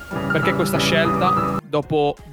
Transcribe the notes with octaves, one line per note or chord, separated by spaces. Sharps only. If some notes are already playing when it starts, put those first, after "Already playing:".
Already playing: F6
C#3 E3 G3
F6
C#3 E3 G3 E6
C#3 E3 G3
C#3 E3 G3 D#6
D6
D#6
C#3 E3 G3 E6